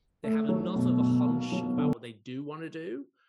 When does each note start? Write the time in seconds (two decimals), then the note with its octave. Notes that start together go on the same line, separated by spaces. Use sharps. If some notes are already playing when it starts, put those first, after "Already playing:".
0.24 A3
0.49 F#3
0.75 B2
1.00 B2
1.26 A#3
1.52 F#3
1.78 D3